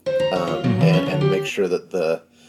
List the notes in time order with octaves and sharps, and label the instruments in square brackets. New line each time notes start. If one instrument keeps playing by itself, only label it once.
[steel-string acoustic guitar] C5
A#5
C#5
F4
F#3
E3
C#4
D3
G4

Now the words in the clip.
um, mm-hmm. and and make sure that the